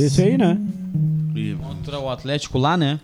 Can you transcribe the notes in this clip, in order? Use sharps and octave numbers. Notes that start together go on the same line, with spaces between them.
C#3
D#3
E3
F#3
G#3
F#3
D#3